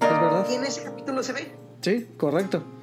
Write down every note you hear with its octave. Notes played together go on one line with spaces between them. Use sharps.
D3 A#3 A#4 D5 D#5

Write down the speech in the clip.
Es verdad. y en ese capítulo se ve Sí, correcto.